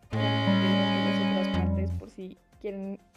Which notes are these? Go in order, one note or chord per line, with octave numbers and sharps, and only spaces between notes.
A2 G#3 C#4
G3
F2